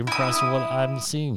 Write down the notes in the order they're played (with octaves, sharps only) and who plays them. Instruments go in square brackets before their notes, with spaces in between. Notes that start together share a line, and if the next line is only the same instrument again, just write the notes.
[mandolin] E4 D#6